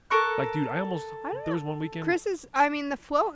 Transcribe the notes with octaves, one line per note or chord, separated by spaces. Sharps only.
A4 A#4 C#6 F#6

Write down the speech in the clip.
Like, dude, I almost I don't there was one weekend Chris's, I mean, the float